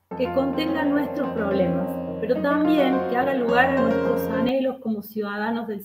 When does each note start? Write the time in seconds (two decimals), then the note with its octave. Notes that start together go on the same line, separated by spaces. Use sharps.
0.11 F2 A4
0.25 F4
0.39 D#3
0.53 C4
0.67 F2 C#4
0.75 C4
0.83 C#4
0.96 D#3
1.24 F2 C4
1.37 C#4
1.51 D#3 C4
1.66 C#4
1.80 F2
2.08 D#3
2.36 F#2 D#4
2.50 D#4
2.64 D#3 F4
2.78 F#4
2.92 F#2 C5
3.21 D#3
3.48 F2 C#5
3.63 C#5
3.76 C#3 C5
3.91 A#4
4.05 F2 C5
4.33 C#3 C5